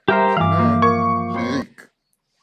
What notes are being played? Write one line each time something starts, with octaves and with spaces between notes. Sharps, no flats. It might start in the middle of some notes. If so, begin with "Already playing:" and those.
G3 G4 A#4 C5 E5 A#5 F6
G2 E3 F5 D6
F3 A#3 F4
A#4 C#6
F2 C5 C#5